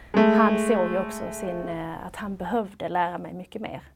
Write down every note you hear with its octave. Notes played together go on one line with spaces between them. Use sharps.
G#3 A3